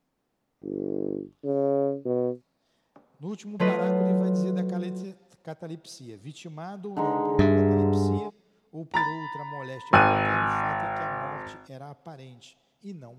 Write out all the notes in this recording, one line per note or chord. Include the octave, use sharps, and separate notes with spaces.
G1
C#3
B2
F#3 A3 F4 B4 D#5
D3 G#3 D#4
G2 E5
A#5 B5 A6
G#1 G#5 F#6 D#7